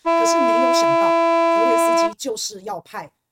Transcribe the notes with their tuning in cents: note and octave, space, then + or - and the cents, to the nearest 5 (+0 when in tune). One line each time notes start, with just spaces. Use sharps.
E4 +25